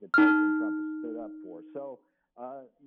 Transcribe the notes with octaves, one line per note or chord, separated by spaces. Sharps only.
D#4 F6